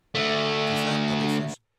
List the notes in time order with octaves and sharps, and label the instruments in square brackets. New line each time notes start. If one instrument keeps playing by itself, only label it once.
[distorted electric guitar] D3 A3